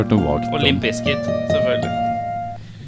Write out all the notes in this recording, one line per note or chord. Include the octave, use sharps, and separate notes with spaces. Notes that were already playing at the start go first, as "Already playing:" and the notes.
Already playing: A#2 G3 A#3
F5
D#5
D5
D#5
D#5
F5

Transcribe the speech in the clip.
hørt noe vagt og om. Limp Biscuit, selvfølgelig.